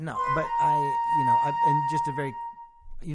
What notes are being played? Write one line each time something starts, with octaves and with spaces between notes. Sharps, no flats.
B4 C6
A#5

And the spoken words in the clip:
no, but I, you know, I, and just a very you